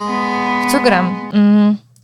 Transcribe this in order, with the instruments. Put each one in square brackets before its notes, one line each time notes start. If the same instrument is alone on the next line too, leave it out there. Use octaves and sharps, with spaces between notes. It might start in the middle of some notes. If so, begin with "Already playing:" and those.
Already playing: [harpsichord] G#3
[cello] B3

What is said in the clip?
W co gram? Mm,